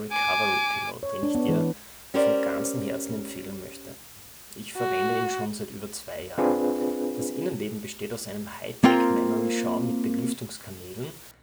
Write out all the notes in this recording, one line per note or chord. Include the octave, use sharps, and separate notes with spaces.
G#5 D6
C#5
D4
B3
E3
C#4 G4 A#4 C5 D5
F#4
C4 D4 F4 G#4 B4
A#3 C4 F4 A#4 G5